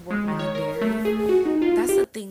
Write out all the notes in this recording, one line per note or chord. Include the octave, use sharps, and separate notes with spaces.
G#3
D#3
C#5
A#4
A3
G#4
F#4
D#4
F4
G4